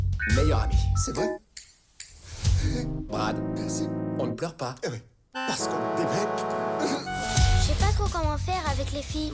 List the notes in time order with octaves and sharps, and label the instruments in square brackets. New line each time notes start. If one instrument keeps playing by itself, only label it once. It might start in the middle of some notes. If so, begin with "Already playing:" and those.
[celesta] F#6 G6 A6 A#6 C#7 D#7
A#4 E6
G5
E6
D#4 E4 F#4 D#5 G#5 A6
[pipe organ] C3 D#3
A2 E3 F#3 C4 D#4
[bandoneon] C4 A5 F#6 G6
A2 E3 F#3 G#3 A3
F#5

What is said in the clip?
meilleur ami. C'est vrai Brad, Merci. on ne pleure pas. Eh oui, parce qu'on est des mecs. Je sais pas trop comment faire avec les filles.